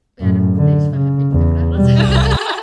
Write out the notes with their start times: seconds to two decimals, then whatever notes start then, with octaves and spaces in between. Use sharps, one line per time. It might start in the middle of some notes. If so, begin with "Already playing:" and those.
0.20 F#2 A2
0.56 D3
0.96 C#3
1.32 E2
1.75 B2 G3
2.06 C2